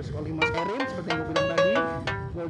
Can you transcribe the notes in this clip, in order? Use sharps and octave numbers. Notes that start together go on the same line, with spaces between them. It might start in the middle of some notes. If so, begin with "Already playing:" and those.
A#4
B5
C4
A#3
C#5
C#5
E3
G3